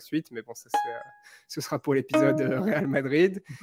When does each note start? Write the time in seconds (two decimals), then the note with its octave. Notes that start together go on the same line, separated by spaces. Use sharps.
0.74 G#5
2.14 D#4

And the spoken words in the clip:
suite, mais bon, ça, ce sera pour l'épisode Real Madrid.